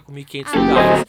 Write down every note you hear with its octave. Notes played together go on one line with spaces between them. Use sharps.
F#1 G4 A4
D1 F#3 A3 C5 D#5 G#5